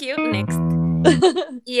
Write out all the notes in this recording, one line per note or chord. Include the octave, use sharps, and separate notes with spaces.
D#4
G#2
E2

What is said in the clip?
you, next. Y